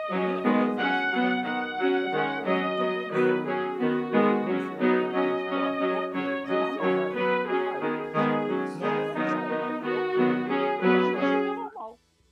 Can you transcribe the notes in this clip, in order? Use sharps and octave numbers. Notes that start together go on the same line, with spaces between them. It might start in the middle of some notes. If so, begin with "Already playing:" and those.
Already playing: D#5
F#3 C#4
D#3 G#3 B3
F#3 C#4 F#5
F#3 B3
D#3 B3 F#5
F#3 C#4
D#3 G#3 C#4
F#3 C#4 D#5
F#3 B3
D#3 F#3 B3 B4
F#3 C#4 G#4
D#3 B3 F#4
D#3 G#3 B3
F#3 C#4
F#3 B3 D#4
F#3 C#4 D#5
F#3 C#4
F#3 C#4
F#3 C#4 C#5
F#3 C#4 D#5
D#3 F#3 C#4 C#5
F#3 B3 B4
F#3 C#4 G#4
D#3 B3
D#3 G#3 B3 G#4
F#3 C#4
D#3 G#3 B3 G#4
D#3 F#3 B3 D#4
D#3 B3
D#3 B3 F#4
D#3 F#3 B3
F#3 C#4 G#4
F#3 B3 B4
F#3 G#4
C#4